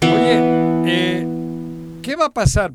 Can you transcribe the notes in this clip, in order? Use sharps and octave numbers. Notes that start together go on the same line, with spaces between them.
E3 B3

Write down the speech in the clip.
Oye, eh, ¿qué va a pasar?